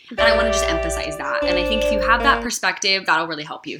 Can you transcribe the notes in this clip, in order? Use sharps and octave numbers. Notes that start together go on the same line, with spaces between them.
A#1 G4 D5 E5
G#1 D4 C5
A#3